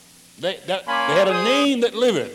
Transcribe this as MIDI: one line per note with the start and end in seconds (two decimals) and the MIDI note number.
0.88 1.23 58
0.88 1.23 61
0.88 1.23 80
0.88 1.23 83
0.88 1.23 84
0.88 1.23 86
1.29 1.62 68
1.29 1.62 72
1.29 1.62 87